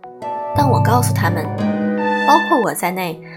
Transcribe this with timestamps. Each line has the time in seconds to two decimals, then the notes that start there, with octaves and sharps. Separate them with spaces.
0.22 D5 E5 A5
0.55 G#2 C3 E3
1.26 D#2 G#2 D4 D5 F#5
1.58 G#3 D#4 B4 G5
1.97 A5